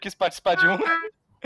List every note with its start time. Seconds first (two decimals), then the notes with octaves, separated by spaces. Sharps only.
0.56 F#4
0.85 E4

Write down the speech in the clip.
quis participar de um.